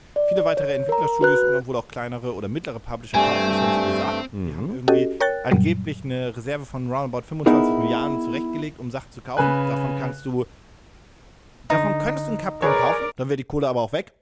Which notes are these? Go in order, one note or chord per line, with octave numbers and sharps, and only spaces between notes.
D5
C#5
A#4 A#5
F#4 B4 F#6
G2 G3 A3 C4 G#5
C#4 F#4 G4 A4 D#5
A#4 C#5 G5 F#6 A6
F#2 A#2 F#3 G3
B3 D#4 E4 G#4 A#4
C#3 B4 G#5 F#6
D3 D#4
G#4 A#4 B4 C#5 D5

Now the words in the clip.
viele weitere Entwicklerstudios und wohl auch kleinere oder mittlere Publisher kaufen, das haben sie gesagt. Mhm. Die haben irgendwie angeblich eine Reserve von roundabout 25 Milliarden zurechtgelegt, um Sachen zu kaufen. Davon kannst du, davon könntest du ein Capcom kaufen, dann wäre die Kohle aber auch weg.